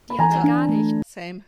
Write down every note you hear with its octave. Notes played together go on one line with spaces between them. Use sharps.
B5
E3 G#5 A#5
D4
A3